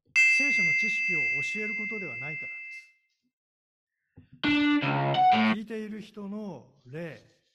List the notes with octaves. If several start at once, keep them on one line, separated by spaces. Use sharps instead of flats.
C7 E7
D4
C#2
F#5
A2